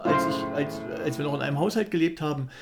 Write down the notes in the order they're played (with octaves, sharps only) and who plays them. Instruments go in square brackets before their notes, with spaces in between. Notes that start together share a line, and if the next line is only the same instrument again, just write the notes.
[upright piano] F#2 A2 C#3 [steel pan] F4 C5